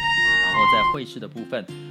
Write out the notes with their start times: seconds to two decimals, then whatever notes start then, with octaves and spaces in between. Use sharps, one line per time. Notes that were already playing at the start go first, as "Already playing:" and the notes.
Already playing: A#5
0.20 A#3 C#4 F#4
0.54 C4 F#4 C6